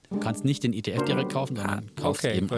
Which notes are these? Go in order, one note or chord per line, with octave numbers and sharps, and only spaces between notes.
G3 G#3 D4
C#3 A#3 D4 F#4 A#4 C5
D3 F#3 G3 B3 G4 B4
D3 D4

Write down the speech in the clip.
Du kannst nicht den ETF direkt kaufen, sondern ah, kaufst okay, eben gut.